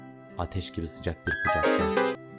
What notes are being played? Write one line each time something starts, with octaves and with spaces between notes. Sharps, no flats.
G6 G#6
D#5 G#5 D#6 G#6 B6
C4 D#4 G#4 A#4 C5 C#5
G3 A4
C4 G4 G#4 B4 C5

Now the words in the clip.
Ateş gibi sıcak bir kucakta.